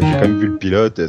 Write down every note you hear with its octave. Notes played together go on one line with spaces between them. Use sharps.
D#3
C#3
D#4